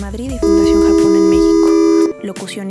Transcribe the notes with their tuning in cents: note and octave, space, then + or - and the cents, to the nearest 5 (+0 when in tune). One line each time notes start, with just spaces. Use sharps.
E4 +0 G#4 -35